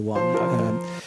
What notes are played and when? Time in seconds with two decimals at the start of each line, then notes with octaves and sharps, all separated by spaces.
0.15 F3 C5
0.34 F3 A#4